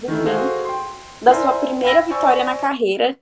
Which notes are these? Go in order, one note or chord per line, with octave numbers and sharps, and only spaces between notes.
D#3 E3 A3 E4
F#4 G#4 A4 C5 F5
G5 C6
E4 A#4 C5 D5 G#5 C6
F5 G5 B5 E6 A#6
C5 D5 G#5 C#6 E6